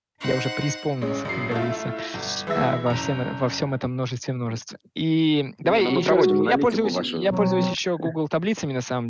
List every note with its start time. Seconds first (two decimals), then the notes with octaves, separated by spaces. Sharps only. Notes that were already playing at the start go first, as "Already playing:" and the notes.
0.21 D#4 C5 F#5
1.02 A1 G#3 C#4
1.25 A1 F#2 C7
1.51 A3 E4 F4
2.14 G1
2.47 E3 G#3 E4 E5 A#6
2.86 F#1 A#5
5.78 F#3
6.06 F#4
6.65 B3
7.31 B2 F#3 C4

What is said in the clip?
Я уже преисполнился, как говорится, а, во, всем, во всем этом множестве множеств. И ну, давай еще раз, я пользуюсь, вашу, я пользуюсь еще Google таблицами на самом